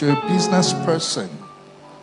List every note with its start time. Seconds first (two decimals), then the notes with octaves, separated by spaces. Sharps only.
0.10 A4
0.22 A3 G#4
0.31 F3
0.36 F#3
0.51 F3
0.65 C#3 F#4
0.79 F#4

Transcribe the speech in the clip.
You're a business person.